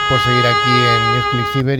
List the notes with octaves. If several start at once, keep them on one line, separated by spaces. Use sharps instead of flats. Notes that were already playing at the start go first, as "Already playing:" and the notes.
Already playing: G#4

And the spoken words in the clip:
por seguir aquí en NewsClick Cyber